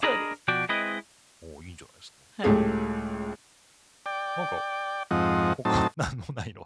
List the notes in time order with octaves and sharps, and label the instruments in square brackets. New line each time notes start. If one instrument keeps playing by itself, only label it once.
[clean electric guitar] D4 G#4 A#4 D#5 A#5 B5
B2 F3 F#4 D5 G5
G#3 C4 E4 B4 D#5
[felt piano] C#2 A2 A3 G4 G#4
[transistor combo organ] D5 G5
F2 G#2 F3 C4 D#5 F#5
A2 F#3 C4 D#4 A5